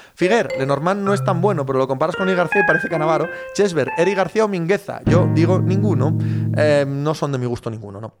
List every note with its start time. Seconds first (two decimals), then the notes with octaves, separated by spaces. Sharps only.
0.22 C#5
0.50 C5
1.07 C3
2.14 A#4
2.52 G#5
2.69 G6
2.91 F4
3.24 C5
3.88 A5
5.06 A2 D#3 F#3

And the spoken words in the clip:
Figuer, Lenormand no es tan bueno, pero lo comparas con Eri García y parece Canavaro. Chesver, Eri García o Mingueza. Yo digo ninguno, eh, no son de mi gusto ninguno, ¿no?